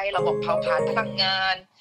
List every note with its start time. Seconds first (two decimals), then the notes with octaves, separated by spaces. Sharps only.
0.13 C#5
0.18 C3 D#3 G#3 G#4 C5
0.49 D#5
0.57 C#5
0.66 C5 D#5
0.78 C3 D#3 G#3 A#4 C#5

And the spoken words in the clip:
ระบบเผาผลาญพลังงาน